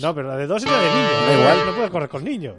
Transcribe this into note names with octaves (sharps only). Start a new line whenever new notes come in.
A4 D5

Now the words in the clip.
No, pero la de dos es la de niños. Me no da igual. Puedes, no puedes correr con niños.